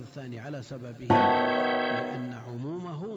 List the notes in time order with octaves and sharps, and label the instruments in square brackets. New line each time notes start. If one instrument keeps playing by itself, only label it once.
[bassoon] D#3 [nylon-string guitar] B3 F#4 [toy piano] C5 A5 [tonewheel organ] C#5 E5 G6